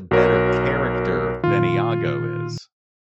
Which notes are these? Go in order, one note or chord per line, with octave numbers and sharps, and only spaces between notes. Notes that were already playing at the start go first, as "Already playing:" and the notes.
B1 F#4 A#4 C#5
A#2 D#3 F4